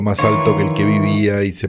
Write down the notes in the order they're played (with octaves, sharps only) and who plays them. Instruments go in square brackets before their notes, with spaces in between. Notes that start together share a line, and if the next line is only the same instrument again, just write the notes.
[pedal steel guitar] D#3 E3 F4 C#5